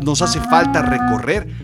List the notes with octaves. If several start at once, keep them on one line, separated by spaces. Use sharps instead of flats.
A#3
A#3
B3
C#4
B3
B3